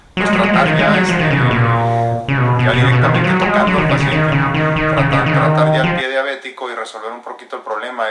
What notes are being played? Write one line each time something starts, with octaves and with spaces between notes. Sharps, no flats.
F#3
G#3
F#3
G#3
F3
D#3
G#3
F#3
F3
D#3
C#3
B2
A#2
C#3
B2
B2
B2
C#3
B2
D#3
F3
F#3
F#3
G#3
F#3
D#3
C#3
C#3
D#3
C#3
D#3
D#3
C#3
C#3
D#3
C#3
D#3
F3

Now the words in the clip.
pues tratar ya, este, ya directamente tocando al paciente, tratar, tratar ya el pie diabético y resolver un poquito el problema.